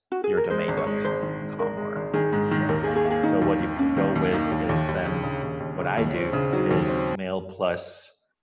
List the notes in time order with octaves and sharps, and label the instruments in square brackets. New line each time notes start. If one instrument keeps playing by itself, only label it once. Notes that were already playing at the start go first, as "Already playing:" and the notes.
[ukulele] F#4
G#4
A#4
[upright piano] G#3 [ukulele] C5
[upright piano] G#1
[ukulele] C#5
[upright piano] G#3
[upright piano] G#1 [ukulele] C5
[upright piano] D#3
G#1
[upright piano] G#1 [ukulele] A#4
[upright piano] G#3
G#1
[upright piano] D#3 [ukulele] G#4
[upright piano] G#2
D#3
[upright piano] D#2 [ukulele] A#4
[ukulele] G#4
[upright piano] A#3
[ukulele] G#4
[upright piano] A#3
[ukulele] G#4
[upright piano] D#2 [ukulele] D#4
[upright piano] D#2
D#3
[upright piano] A#3 [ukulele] C#4
[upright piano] D#3
D#2
[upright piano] A#3 [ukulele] D#4
[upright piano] D#2
D#2
D#2
C#3
C#3
D#2
D#2
C#3
D#2
C4
C#3
[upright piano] F#3 [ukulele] D#4
[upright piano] D#2
C4